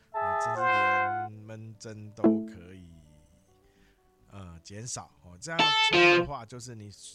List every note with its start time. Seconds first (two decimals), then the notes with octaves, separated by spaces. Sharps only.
0.15 G#4 E5 A5
0.56 F4 C5 F#5
2.24 A3 E4
5.60 A4
5.94 F3